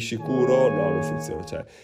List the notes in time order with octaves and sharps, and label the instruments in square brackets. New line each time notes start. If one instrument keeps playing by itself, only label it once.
[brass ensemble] D#3 A#3 G#4 C#5 G#5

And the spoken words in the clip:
sicuro no non funziona. Cioè